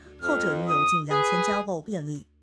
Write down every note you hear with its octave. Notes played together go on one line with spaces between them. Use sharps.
F2 F6
D#6
G#4 B4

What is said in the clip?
后者拥有近两千家沃便利，